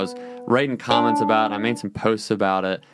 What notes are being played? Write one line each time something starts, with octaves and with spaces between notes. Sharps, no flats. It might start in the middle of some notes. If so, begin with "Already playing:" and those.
Already playing: B3
D4